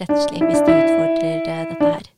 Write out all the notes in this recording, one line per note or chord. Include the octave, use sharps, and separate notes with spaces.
D4
E4
D4
E4
D4